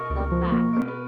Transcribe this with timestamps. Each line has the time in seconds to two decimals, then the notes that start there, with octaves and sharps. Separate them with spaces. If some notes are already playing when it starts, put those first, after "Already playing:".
Already playing: C#6
0.10 C#2
0.31 F3
0.52 A#3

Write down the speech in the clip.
the map.